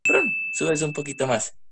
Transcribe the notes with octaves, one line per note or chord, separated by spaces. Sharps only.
E7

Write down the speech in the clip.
subes un poquito más